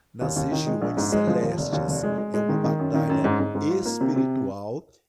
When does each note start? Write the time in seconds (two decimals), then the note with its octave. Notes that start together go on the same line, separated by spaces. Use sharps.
0.21 D#2
0.36 D#2
0.51 D#3
0.67 G#3
0.82 A#1
0.97 G#2
1.12 G#3
1.27 F3
1.42 D#2
1.58 F1
1.72 D#2
1.88 F1
2.03 G#3
2.18 G#3
2.34 G#3
2.48 D#3
2.64 D#3
2.79 F#2
2.94 D#3
3.10 F#2
3.24 G#2
3.40 G#2
3.55 G#2
3.70 F4
3.85 A#3
4.01 C3
4.16 C3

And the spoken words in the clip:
nas regiões celestes. É uma batalha espiritual